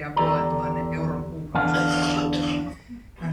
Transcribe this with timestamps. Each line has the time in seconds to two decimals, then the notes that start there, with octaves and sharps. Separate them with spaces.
0.17 E2 G4 A4 D5 A#5
1.55 E2 D3 E3 F5 F#5 A5